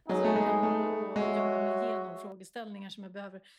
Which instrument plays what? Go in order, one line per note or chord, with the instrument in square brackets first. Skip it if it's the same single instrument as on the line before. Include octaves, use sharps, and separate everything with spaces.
[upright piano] F#3 [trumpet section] D#4 G#4 B4
[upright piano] A3
G#3
A3
[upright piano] G#3 [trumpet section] F#4 C#5 E5